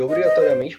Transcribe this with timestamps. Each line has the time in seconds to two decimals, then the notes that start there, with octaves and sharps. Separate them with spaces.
0.09 D#5
0.24 D#5
0.39 C5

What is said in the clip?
obrigatoriamente